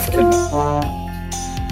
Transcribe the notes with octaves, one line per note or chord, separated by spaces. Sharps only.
F4
D3